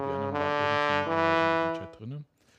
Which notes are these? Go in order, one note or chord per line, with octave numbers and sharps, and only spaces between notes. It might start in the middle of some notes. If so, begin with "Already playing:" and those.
Already playing: C#3
D3
E3